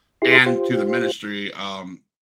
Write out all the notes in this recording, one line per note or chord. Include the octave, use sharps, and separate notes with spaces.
E4 G4 G#4 C6
F4 G4 C5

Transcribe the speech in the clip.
and to the ministry um,